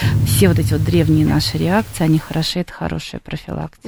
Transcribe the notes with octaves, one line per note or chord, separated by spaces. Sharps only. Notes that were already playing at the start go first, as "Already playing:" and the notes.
D1 G1 A#2